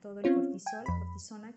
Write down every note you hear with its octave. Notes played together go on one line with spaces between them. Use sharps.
C4 C#4 F4 C#5
G5 G#5
F2 B5